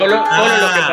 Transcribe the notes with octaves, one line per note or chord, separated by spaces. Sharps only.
D4 A5
G#4
G#4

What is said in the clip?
solo, solo los que Ah.